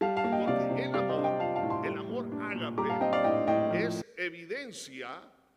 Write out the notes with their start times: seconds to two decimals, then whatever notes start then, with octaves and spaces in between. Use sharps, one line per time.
0.01 G3 F5 A5
0.17 F5 A5
0.24 A#3
0.32 D#5 G5
0.47 C3 D5 F5
0.71 C3
0.94 G3 D5 F5
1.09 C5 D#5
1.17 D4
1.24 D#5 G5
1.39 F4 F5 A5
1.56 F5 A5
1.63 A2
1.70 A5 C6
1.86 G3
2.09 A#3
2.32 D4
2.55 A#2
2.78 G3 A#5 D6
2.89 F5 A5
3.01 C4 D#5 G5
3.13 D5 F5
3.24 A2 D#5 G5
3.47 A2 D#5 G5
3.70 F3